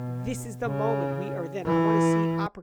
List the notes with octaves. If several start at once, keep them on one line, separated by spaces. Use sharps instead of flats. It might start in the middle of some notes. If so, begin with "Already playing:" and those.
Already playing: B2
C#3
E3